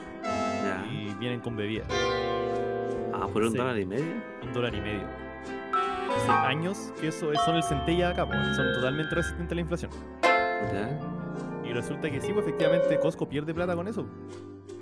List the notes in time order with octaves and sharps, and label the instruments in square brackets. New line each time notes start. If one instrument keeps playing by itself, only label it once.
[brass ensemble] G#3 B3 [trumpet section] A4 E5 F5
[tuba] A#2 [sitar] B3 F4 G4
[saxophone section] F#4 G4 [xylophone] E6
[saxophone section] B3 C#4 [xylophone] B5
[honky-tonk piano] G5 C#6 D#6 [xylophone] G#5 A#5 G6
[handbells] F5 C#6 E6 [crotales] G7
[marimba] C#3 G#3 [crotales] F6 G#6
[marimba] A#4 C5 [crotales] G6
[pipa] A3 C4 F4
[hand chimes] G#4
C5 C#5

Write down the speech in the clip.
Ya. Y vienen con bebida. Ah, por un Sí. dólar y medio. Un dólar y medio. Hace años que eso es- son el centella acá, po, son totalmente resistentes a la inflación. Ya. Y resulta que sí, pues, efectivamente Costco pierde plata con eso.